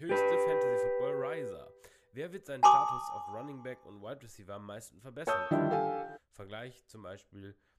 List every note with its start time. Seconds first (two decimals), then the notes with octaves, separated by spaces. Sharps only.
0.09 G4 B4
2.63 G#5 A5 C6 D6 D#6
5.27 C#5 A5 D#6 E6 G6
5.51 D3 D#3 F3 G3 D4 E4
5.70 G4 A4 F5 G#5